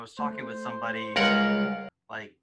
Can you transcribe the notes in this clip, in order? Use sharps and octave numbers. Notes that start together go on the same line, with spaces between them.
A3 C5
C#2 G3 G#3 A#4 F5 F#5